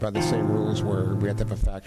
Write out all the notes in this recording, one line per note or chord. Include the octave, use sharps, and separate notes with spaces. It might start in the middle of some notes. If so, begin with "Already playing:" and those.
A2 C3 D#3 F3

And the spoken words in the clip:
by the same rules where we have to have a fact